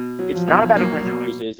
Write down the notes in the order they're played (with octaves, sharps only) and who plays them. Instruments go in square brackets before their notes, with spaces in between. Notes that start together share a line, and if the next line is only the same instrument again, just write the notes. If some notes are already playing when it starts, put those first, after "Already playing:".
Already playing: [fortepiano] B2
F#3
[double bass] F3
[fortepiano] B1
[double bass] F#3 [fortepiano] A#3
[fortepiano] B2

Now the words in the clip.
it's not about who wins or loses.